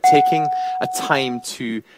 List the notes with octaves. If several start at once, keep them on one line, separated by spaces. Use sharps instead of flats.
F#5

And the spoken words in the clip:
taking a time to